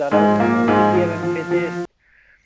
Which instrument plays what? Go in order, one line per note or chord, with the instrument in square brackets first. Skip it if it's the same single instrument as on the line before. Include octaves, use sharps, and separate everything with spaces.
[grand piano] G#2 G#3
A#2 A#3
G#2 G#3
F3
F3
F3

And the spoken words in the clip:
Ara un últim dia vam fer test